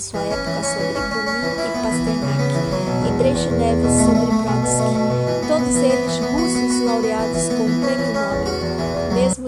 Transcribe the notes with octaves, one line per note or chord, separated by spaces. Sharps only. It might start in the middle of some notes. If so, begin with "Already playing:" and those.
E3
C#4
E3
C#4
E3
C#4
C#4
C#4
E3
E4
B3
E3
E3
C#3
B3
E3
F#3
B2
E2
E2
E2
E2
E2
B2
A3
A3
A3
B2
B2
A3
B2
B2
E3
B3
B3
E3
B3
E3
B3
F#4
B3
F#4
B3
B3
E3
E3
B3
E3
C#4
E3
C#4
E2
F#4
E2
E3
E2
F#3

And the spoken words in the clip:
sua época sobre Bunin e Pasternak e Brezhnev sobre Brodsky todos eles russos laureados com o Prêmio Nobel. Mesmo